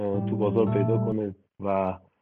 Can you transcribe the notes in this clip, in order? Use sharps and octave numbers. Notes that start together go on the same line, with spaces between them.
A2 G3 G4
G3
A#2 A3 A4
G3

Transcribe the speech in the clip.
تو بازار پیدا کنه و